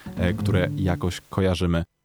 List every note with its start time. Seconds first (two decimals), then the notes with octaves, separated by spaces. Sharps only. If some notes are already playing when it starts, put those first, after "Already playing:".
0.06 F#3
0.17 A#2
0.28 G#2
0.39 G#2
0.50 D3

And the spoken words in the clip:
e, które jakoś kojarzymy.